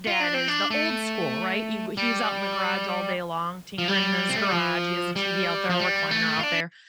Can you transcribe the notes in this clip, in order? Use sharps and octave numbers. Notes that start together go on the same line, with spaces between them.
F4
D4
C4
D4
A3
G3
F3
G3
C4
A3
G3
F3
G3
F3
G3
A3
F4
D4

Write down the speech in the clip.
dad is the old school right? You he's out in the garage all day long tinkering in his garage. He has a tv out there a recliner out there.